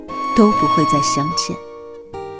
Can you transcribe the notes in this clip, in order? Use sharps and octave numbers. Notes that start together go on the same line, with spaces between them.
C#6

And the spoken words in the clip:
都不会再相见。